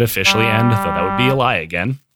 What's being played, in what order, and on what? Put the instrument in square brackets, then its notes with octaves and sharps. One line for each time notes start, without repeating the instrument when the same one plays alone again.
[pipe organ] G3